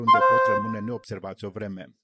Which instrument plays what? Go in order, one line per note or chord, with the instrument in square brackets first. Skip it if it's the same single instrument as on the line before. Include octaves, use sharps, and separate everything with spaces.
[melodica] C6
F5
C5